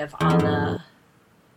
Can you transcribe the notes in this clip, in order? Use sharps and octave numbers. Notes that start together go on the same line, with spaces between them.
E2
F2
G#2